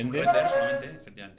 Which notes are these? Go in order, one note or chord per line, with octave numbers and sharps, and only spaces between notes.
C#5
F5
D#5
F5
C#5